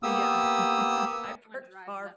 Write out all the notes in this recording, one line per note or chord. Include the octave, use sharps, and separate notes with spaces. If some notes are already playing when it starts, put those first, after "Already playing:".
A#3 B3 G4 D#6 E6